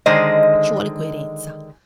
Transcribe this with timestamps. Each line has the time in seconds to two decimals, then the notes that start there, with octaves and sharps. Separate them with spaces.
0.06 D3 D#3 G#3 C5 D#5